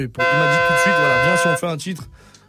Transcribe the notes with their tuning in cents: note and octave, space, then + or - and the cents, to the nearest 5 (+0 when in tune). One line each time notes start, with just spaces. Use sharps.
C5 -35 F5 -35